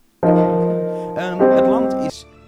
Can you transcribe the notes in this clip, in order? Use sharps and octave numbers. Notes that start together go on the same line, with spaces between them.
F3 D#4 A#4 D#5
G3 C4 G4 C5 D#5